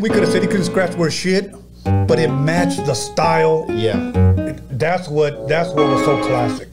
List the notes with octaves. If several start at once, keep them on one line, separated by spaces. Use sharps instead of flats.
A#2 A3 B3 C#4
G2
B2
C4
C#4
G#4
A5
F4
B3
F#2
D#4
B1 A2 C#5
C4 D#4 G#4 C#6